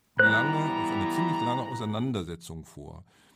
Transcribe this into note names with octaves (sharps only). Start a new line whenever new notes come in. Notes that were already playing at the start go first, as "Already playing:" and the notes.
E3 G3 B3 C5 A#5 F#6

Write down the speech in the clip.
lange, auf eine ziemlich lange Auseinandersetzung vor.